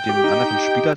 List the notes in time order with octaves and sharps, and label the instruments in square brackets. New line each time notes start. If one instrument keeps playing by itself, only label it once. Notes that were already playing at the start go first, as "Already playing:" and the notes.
Already playing: [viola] G5
[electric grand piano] G4
D#4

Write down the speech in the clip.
dem anderen Spieler,